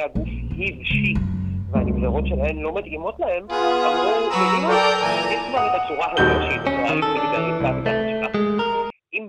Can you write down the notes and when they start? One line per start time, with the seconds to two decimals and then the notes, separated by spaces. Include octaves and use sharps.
0.15 A#1
0.51 E2
0.90 C#2
1.15 F#2
1.75 C#2 G3 A3
3.49 B3 F4 G#4
4.30 F#3 F#4 B4 A#5 E6
4.68 A4 A#4 D5 G5 G6
5.01 A#2 E3 G#5 A#5
5.57 F#5 D#6
6.17 D#1 D#2 F#4 G6 G7
6.67 C#4
6.89 D#3
7.02 A4
7.17 D4
7.37 E3
7.60 C2
7.86 A3
8.34 G#3
8.59 A#4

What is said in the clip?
הגוף היא ושי והנגזרות שלהן לא מתאימות להם, אמרו, יודעים מה? יש כבר את הצורה הזו שהיא ניטרלית מגדרית בהגדרה שלה. אם